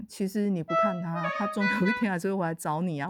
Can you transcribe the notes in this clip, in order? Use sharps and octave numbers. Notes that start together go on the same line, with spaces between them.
E5
D#5
C#5
D#5
B4
B4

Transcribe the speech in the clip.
其实你不看他，他终有一天还是会来找你啊。